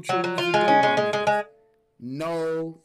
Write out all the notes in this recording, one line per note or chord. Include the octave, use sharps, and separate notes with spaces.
F#3
F#3
F4
G#3
C#4
G#3
G#3
G#3
G#3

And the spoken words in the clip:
choose to do, my niggas, know